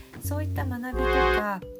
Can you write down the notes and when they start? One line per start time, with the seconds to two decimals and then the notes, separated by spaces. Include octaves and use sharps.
0.24 F#2
0.93 A#1 F#4 G#4 C5